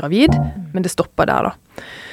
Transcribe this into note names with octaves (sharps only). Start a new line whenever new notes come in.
D2 D3 G3 A#3